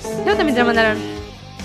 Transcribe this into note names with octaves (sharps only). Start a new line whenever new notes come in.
A3 A4
G#4
G#2 A3 A4
G#2 G#3 G#4
G#2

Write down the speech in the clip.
Yo también te lo mandaron.